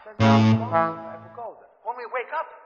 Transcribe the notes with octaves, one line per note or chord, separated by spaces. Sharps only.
A2 C#3
E3